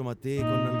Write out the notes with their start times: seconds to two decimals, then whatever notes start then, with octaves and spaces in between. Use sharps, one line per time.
0.38 A#2 D#4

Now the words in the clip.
oma teekonnal